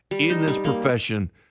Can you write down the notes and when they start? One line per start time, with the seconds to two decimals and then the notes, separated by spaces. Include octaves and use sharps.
0.11 G3
0.30 D#4
0.48 G3
0.65 A#3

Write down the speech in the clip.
in this profession